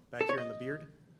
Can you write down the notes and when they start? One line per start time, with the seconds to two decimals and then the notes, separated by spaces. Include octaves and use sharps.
0.21 A4
0.29 C#5
0.38 D#5